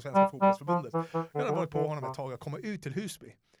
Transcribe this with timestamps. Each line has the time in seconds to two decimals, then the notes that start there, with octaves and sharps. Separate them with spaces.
0.15 G3
0.42 G3
0.68 F3
0.94 E3
1.14 E3
1.35 D3
1.48 D3
1.55 E3
1.74 D3
2.02 C3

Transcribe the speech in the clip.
Svenska Fotbollsförbundet. Jag hade varit på honom ett tag att komma ut till Husby